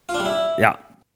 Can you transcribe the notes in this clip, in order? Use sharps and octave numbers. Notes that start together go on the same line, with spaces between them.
F4
D4
G3
E4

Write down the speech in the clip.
Ja,